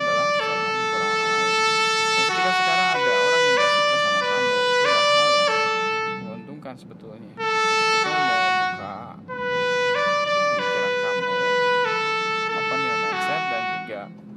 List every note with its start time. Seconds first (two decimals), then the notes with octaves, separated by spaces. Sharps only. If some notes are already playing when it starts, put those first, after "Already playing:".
Already playing: D5
0.40 A4
2.30 F#4
2.95 B4
3.57 D5
4.22 B4
4.86 D5
5.48 A4
7.40 A4
8.04 F#4
9.31 B4
9.95 D5
10.26 D5
10.59 B4
11.22 B4
11.85 A4
12.49 A4
13.13 F#4